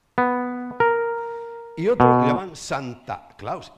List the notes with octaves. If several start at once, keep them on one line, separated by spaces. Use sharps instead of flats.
B3
A#4
B2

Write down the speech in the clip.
y otro llaman Santa Claus.